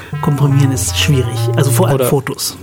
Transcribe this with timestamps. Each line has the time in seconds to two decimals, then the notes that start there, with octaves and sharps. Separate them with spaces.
0.13 D3
0.38 C3
0.50 A#2
0.63 A2
0.75 F2
0.87 F2
0.99 F#2
1.12 F#2
1.24 A2
1.37 A#2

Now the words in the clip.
komprimieren ist schwierig. Also vor allem Oder, Fotos.